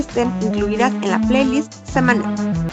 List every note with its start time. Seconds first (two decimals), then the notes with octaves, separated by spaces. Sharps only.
0.22 F#3
0.51 G#3
1.09 A3
1.95 E3
2.09 G#3
2.24 G#3
2.38 G#3
2.52 E3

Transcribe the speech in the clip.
estén incluidas en la playlist semanal.